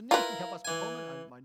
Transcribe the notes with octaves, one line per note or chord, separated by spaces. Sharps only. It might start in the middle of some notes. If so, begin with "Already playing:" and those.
E4 F4 A#4 B4 F5
E3 G#5